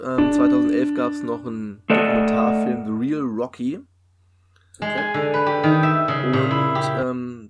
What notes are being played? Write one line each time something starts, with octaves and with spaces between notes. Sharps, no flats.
D4
A3 A4 D5 D#5 F#5
G#3
G#5
D3
B4
G4
D#3
E5
C#3
A#2
E4
G4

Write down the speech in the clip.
ähm, 2011 gab es noch einen Dokumentarfilm, The Real Rocky. Okay. Und ähm,